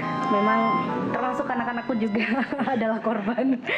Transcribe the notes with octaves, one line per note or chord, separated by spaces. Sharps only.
D#5 G5 G#5 C6
C4 F5 C6 D#6
D4 A4 B4
D4 B4 C#5
C4 A#5
F5 B5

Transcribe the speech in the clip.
Memang termasuk anak-anakku juga adalah korban